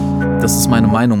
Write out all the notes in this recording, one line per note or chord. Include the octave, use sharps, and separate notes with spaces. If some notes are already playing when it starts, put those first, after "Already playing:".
Already playing: E2 C#3 G3 C#4
B4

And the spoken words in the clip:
das ist meine Meinung.